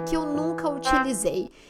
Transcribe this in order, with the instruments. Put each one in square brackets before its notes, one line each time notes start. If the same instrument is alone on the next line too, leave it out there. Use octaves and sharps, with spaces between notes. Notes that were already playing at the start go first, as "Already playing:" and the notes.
Already playing: [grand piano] E3
E3
[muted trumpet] C4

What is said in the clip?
Que eu nunca utilizei